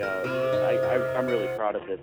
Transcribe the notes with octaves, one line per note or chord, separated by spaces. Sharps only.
A#4
C3
D#4
A#4
F#5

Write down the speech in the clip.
Uh, I, I, I'm really proud of this.